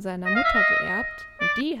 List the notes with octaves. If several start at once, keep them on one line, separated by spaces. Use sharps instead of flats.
D#5
F5
E5
D#5
D5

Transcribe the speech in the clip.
seiner Mutter geerbt und die